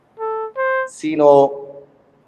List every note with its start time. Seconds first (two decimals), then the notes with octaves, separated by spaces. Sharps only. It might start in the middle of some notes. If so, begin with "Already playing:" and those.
0.19 A4
0.58 C5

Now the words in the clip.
sino